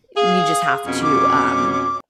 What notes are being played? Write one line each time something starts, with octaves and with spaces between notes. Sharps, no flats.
G#4 F5
F2 B2 C#4
D6